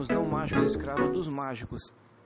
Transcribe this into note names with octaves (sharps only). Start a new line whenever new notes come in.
G#3 B3 E4
C#2
B2 A3 C#4 G#4
D#2
C#3 F#3 B3 F#4